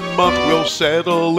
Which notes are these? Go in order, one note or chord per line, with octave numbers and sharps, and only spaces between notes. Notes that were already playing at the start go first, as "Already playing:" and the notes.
Already playing: C#5
B3 F#4 D5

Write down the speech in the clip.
month we'll settle